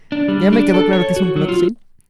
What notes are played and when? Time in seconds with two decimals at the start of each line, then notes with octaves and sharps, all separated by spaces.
0.12 D4
0.28 G3
0.53 D4
0.74 A4
0.93 C#5
1.16 F#4
1.36 F#3
1.49 F4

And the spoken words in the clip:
ya me quedó claro que es un blockchain,